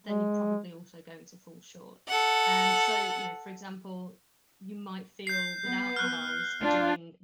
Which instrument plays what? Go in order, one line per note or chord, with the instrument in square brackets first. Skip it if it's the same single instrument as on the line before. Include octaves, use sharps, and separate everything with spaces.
[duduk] G#3
[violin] A4 F#5
[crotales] G6 C7
[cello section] B3
[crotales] F6 F#6
[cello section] D4 F4